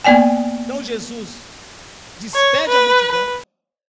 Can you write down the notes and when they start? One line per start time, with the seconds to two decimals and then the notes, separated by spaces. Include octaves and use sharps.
0.05 A#3 B3 D5 G5 G#5
2.34 C#5
2.68 B4
3.12 B4